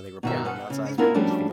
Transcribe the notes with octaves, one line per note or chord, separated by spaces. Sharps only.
B2 D#3 E5
A4 B4 C5 F#5
C#3
B3 D4 E4 F4 G#4 A#4
F3 G3 A3 C#4 D4 F#4